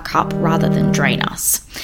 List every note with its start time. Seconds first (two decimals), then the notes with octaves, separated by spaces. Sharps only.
0.14 D#3 G3